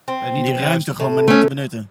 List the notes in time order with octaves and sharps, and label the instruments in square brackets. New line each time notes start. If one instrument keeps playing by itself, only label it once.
[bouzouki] C4
A2
[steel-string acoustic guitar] A3 C#4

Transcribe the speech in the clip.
eh, niet Die ruimte gewoon maar niet te benutten.